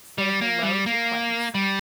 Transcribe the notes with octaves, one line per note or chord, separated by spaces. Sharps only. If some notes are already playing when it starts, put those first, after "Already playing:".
G3
A#3
G3
A#3
G3